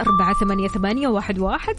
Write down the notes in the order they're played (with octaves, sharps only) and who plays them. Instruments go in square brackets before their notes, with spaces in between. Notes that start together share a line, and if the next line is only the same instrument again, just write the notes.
[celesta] D6